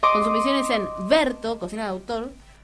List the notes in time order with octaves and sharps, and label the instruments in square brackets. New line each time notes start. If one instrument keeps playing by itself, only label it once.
[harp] D#5 C6 D6 D#6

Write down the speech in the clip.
Consumiciones en Berto, cocina de autor,